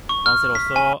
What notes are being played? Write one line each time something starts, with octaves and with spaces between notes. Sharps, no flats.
C#6
F6
B6
G#5